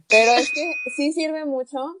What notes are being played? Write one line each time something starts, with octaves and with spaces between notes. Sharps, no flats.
D#7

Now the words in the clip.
Pero es que sí sirve mucho